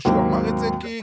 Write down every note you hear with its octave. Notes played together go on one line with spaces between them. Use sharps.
D#2 G#2 F#3 A#3 C4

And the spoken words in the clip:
שהוא אמר את זה כי, כי